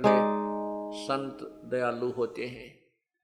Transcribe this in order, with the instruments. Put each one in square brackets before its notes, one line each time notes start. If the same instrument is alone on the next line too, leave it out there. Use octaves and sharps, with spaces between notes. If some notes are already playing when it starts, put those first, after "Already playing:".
[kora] G#3 D#4 D5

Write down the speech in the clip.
ले। संत दयालु होते हैं।